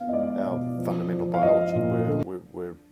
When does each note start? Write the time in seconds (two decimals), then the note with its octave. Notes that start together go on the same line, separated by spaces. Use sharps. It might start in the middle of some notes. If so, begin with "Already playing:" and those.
Already playing: B3 F5
0.09 D#5
0.13 G#3 D5
0.46 B2
0.78 F3
1.10 F3
1.34 F5
1.43 F3 D#5
1.75 A#2
2.07 D3